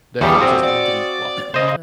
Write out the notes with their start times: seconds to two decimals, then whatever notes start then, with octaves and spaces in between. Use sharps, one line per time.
0.21 E2 G3 F#4 G4 A4 F5 D#6
0.41 C4
0.64 D5
1.54 C#3 C5 D#5